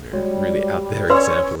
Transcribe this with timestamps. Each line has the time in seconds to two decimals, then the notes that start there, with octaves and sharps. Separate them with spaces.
0.13 G3 G#3 F#4 C#5
1.10 C#4 B4 C#5 D5 C6 E6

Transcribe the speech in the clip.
know really out there example